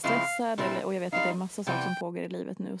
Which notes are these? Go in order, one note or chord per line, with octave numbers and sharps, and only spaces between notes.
C#3 F3 G#3 C4 E4 F5
A#2 G3 C4 E4
G3 C4 D#4 F5
C3 E3 G3 B3 G5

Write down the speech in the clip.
stressad. Eller, och jag vet att det är massa saker som pågår i livet nu och